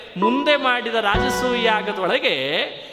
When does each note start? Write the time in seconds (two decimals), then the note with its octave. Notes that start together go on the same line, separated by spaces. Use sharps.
0.22 F4
1.14 F#3 G#3 F#4 B4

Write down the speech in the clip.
ಮುಂದೆ ಮಾಡಿದ ರಾಜಸೂಯಾಗದೊಳಗೆ